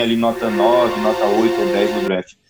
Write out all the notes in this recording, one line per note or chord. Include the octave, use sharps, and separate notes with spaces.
F4 F#4 C5 A5 A#5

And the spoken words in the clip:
ali nota 9, nota 8 ou 10 no draft.